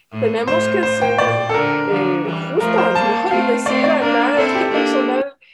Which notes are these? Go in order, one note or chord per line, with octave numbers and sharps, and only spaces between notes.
A2
A2 C5
C5
G5
A#2 D5
A4
D3 A#4
D3 F3
E3 G3
F3 A3 A#4
C5
G3 A#3 A5
A3 C4 F5
A3 C4 D5
D5
A#3 D4 A#4
C4 E4 A4
G4
A#3 D4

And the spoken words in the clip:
tenemos que ser eh, justas, ¿no? Y decir acá este personal